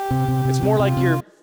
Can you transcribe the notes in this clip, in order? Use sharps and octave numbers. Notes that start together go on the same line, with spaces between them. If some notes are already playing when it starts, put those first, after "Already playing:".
Already playing: G4
C3
C3
C3
C3
C3 F4
C3